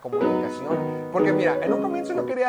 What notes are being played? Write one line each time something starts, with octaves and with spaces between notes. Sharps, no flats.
G#4
F#3 B3 D#4 B4
D#3 B3 D#4
D#3 B3 D#4 G#4
B4
B4
C#5
C#3 G#3 C#4 D#5
B2 B3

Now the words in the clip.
comunicación. Porque mira, en un comienzo yo quería